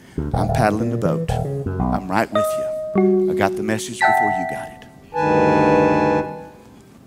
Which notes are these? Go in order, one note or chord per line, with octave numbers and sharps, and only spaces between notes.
D2
D#1
D1
G2
A#2
E3
D#1
C#3
F#2
B1
D#5
G3 F#4
E5 F#5 G5 A5 B6
D2 G2 D#3 B4 G#5 A5